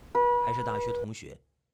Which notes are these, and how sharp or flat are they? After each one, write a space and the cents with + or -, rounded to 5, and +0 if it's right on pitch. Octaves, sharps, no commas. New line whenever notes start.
B4 -35